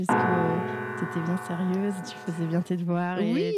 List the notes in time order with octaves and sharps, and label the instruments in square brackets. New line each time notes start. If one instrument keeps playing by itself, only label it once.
[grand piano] G#2 B2 A3